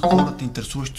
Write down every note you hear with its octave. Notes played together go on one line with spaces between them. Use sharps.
F3
F#3
D4